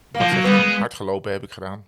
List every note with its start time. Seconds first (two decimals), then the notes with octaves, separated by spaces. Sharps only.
0.15 A#3
0.21 F3
0.33 F#3
0.44 G3 B3
0.60 G#3